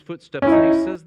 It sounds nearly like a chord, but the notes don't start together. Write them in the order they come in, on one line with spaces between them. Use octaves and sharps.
C#4 E4 D#4